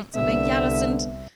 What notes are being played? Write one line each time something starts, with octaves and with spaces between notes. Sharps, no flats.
C2 D3 B3 E5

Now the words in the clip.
ich so denkt, ja, das sind